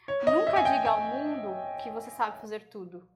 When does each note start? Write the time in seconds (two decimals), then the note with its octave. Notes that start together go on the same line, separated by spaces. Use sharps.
0.08 C#5
0.27 D#5
0.47 E5
0.56 G#5
0.65 G5
0.85 G#5